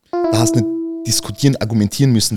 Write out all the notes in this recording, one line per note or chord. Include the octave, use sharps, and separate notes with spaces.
F4
E4